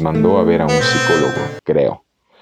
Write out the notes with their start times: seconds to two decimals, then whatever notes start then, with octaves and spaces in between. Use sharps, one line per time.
0.15 A3
0.68 B3
0.80 B2 C4
1.35 D3